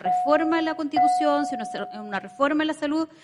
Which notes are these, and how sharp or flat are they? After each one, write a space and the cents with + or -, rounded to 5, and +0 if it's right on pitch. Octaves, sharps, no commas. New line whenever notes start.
F#5 -30
F#5 -25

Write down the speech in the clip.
reforma en la Constitución, si es una reforma en la salud,